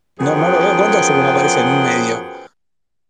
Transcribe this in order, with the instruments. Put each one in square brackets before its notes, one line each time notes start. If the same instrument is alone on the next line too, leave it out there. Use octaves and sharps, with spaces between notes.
[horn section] F#2 F3 B3 G#4 F#5 G5